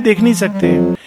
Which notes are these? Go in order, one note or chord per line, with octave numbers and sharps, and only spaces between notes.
F3
G#3
G3
F2 F#3